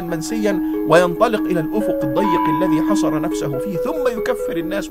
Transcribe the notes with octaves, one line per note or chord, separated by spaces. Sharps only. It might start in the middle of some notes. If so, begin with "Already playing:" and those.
Already playing: F#5
D#4
D#4
D#4
G#4
G#4
D#4
D#4
D#4
C#5
D#4
A5
D#4 B5
D#4
D#4
D#4
D#4
G#4
B4
B4
B4
G#4
B4
D#4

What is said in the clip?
منسيا وينطلق إلى الأفق الضيق الذي حصر نفسه فيه ثم يكفر الناس